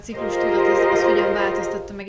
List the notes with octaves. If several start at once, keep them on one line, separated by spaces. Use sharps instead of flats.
F4 G4 G#4 A#4 C5 D#5